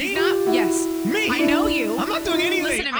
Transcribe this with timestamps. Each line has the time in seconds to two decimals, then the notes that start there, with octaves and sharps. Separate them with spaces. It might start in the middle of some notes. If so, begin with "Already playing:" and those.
0.15 F4 G4
0.46 E4 F#4
1.39 D4 E4
2.25 E4
2.32 D#4 F4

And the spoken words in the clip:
He's not. Yes, Me? I know you. I'm not doing anything. Listen to me.